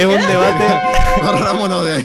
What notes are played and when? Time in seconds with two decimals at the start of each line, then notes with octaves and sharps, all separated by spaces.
0.23 C5 F#5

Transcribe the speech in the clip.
es un debate Corrámonos de ahí.